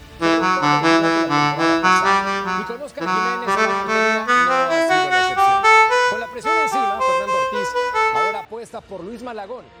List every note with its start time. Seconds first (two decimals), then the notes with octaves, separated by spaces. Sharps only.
0.22 E3
0.42 F#3
0.62 D3
0.82 E3
1.03 E3
1.30 D3
1.56 E3
1.84 F#3
2.04 G3
2.25 G3
2.45 F#3
3.00 E3
3.06 F#3
3.47 G3
3.56 A3
3.67 G3
3.87 A3
4.28 B3
4.49 C4
4.69 E4
4.90 F#4
5.10 F#4
5.37 G4
5.64 A4
5.91 B4
6.45 A4
6.72 G4
7.00 C5
7.26 C5
7.54 B4
7.75 B4
7.94 A4
8.15 A4